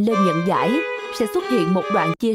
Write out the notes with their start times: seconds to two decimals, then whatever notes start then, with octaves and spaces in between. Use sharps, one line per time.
0.11 C5 D5
0.53 G#4 B4
0.96 G#4
1.39 G4
1.81 G#4 D5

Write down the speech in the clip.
lên nhận giải, sẽ xuất hiện một đoạn chia